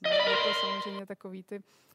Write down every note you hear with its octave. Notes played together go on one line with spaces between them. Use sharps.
D#5
D5
B5
A#4
C6